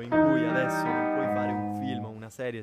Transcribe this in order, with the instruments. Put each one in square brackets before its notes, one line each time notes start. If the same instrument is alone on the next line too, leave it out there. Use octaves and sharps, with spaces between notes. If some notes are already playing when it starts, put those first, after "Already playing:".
[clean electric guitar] E3 [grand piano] D#4
[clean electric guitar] G3
B3
G#2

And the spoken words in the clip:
in cui adesso non puoi fare un film o una serie